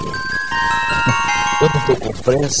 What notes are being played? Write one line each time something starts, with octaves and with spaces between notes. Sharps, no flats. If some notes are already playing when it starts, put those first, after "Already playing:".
Already playing: C6
G6
G#6
A#5 C6 G6 A#6
E6 E7
F6 F7
C#6 C#7
G#5 C6 E6 G6 C7
C#6 C#7